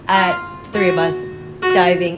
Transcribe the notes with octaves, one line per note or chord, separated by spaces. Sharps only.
F4
F#4
F#4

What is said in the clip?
at three of us diving